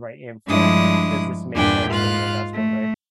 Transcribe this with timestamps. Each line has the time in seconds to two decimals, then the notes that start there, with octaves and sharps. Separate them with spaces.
0.47 G2 F3 G#3 D4 E4 D#6
1.55 E2 G2 A#2 D4 G5 G#5
1.90 G#2 F4 F5 F#6
2.54 A3